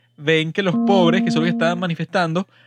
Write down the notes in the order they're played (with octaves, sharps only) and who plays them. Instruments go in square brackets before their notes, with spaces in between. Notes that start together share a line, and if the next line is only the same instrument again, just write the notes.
[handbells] A#3